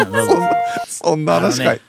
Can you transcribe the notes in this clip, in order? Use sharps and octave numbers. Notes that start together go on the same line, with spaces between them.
A#4
F5